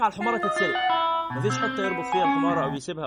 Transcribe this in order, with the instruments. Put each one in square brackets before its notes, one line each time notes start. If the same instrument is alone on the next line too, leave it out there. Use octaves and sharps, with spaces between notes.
[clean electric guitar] F4
D#5
F4
F#5
E4
B2
C4
C4
B3
G#5
C#4
D#2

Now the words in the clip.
على الحمارة تتسرق. مفيش حتة يربط فيها الحمارة أو يسيبها